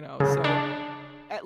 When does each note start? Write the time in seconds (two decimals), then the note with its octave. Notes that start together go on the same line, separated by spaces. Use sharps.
0.20 C#3
0.44 D4